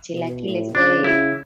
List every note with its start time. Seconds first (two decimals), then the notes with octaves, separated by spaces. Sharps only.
0.13 B2
0.44 A2
0.74 C#3 D4
1.04 E4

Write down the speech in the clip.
chilaquiles, güey.